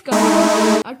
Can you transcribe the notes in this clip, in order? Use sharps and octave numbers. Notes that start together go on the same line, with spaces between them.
G#3 A3 D#4 E4